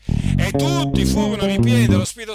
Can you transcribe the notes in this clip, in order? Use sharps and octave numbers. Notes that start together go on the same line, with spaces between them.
D1
F#1
C#3
C2
G#3
G3
A#2
G2